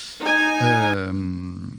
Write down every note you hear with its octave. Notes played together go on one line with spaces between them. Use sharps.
D#4 G#5